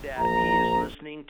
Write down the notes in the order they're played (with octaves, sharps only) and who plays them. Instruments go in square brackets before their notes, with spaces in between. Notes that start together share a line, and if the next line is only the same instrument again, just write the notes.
[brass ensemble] A#1 A#5